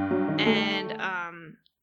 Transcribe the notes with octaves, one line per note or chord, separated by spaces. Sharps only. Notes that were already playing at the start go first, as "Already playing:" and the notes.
Already playing: G2 G5
F#3
D#3
A3